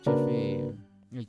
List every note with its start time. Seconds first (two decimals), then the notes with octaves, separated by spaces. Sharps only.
0.06 C#3 A#3 D4 F#4 A#4 B4